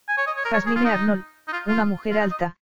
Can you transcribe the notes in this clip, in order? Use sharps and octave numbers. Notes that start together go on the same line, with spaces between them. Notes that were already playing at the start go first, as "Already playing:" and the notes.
G#5
C#5
D#5
C#5
A#4
C#5
G#4
F4
D#4
D#4
F4
F4
F4
D#4
D#5